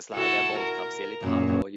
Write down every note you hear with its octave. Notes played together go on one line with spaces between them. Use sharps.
E4 F#4 A4
A#4
F#2 A#2